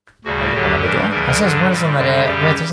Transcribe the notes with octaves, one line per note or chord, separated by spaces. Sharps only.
D2 C#3 G3 F#4
D2 D3 F#3 G4
G2 E3 G3 A#4
D2 C#3 E3 G3 A#4
G2 D3 F#3
A#2 G3
F#2 D3 G3
F#2 C#3 G3 G4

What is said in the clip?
Hva er det du har der borte, da? Jeg ser ut som en sånn der, Hva heter det?